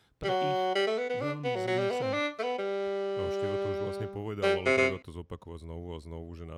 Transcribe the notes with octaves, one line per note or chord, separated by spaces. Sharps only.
G3
F#3
G3
A3
B3
B3
D4
B3
F#3
F#3
G3
B3
C4
D4
A3
B3
G3
G3
C3
C3